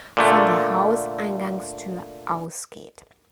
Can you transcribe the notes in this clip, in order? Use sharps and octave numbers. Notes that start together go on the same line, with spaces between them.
A#2 D3 A3